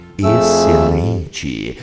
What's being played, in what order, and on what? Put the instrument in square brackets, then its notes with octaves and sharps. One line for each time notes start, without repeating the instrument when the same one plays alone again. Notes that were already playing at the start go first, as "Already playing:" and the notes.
[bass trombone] F2 [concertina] A3 E6 [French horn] G#4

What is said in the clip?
excelente.